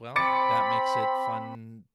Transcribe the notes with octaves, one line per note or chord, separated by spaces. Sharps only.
C4 B5 D6 A6 C#7